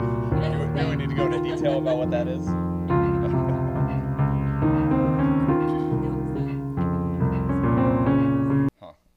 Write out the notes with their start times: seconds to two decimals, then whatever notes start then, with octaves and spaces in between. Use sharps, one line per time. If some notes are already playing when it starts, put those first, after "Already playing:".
Already playing: C2 A#2 F#4
0.32 D#2
0.75 C#3
1.18 D#3 F4
1.61 D#3
2.04 F2
2.47 F2
2.90 C#2 F4
3.33 C3
3.75 C#2
4.19 C#2
4.62 D#2 D#4
4.91 C4
5.05 D#3
5.19 C#4
5.48 D#3 F4
5.91 C2
6.35 C#3
6.77 F2
7.20 C2
7.49 C#4
7.63 A#2
7.77 C4
8.06 C#3 C#4
8.50 C#3